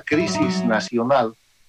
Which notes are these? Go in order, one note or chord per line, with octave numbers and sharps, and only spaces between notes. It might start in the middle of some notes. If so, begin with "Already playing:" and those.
E4
G3
F#3
D#4
F#3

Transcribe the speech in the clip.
crisis nacional,